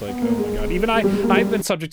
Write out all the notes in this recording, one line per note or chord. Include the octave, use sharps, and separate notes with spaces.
B3
A#3
G#3
G#3
G3
G#3
A#3
G#3
G3